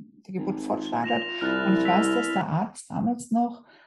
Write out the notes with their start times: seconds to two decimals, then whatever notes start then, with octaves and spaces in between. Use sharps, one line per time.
0.38 G#1
0.69 F4
1.04 A#6 E7 F7
1.41 C2 E4 F6 F#6 A6
1.85 E6 B6 F7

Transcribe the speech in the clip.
die Geburt fortschreitet. Und ich weiß, dass der Arzt damals noch